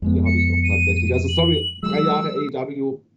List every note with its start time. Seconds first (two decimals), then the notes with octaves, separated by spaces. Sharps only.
0.02 F2 G#3 B3
0.26 C#7
0.64 D#7
1.28 F#7
1.83 F#3 G#3 E6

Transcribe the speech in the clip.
4 habe ich noch tatsächlich. Also, sorry, drei Jahre AEW,